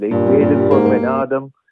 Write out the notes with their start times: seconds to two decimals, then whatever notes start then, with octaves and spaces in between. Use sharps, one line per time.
0.11 G2 A#2
0.26 G3
0.40 G2 A#2
0.56 G3
0.71 G#2 A#3
0.86 A#3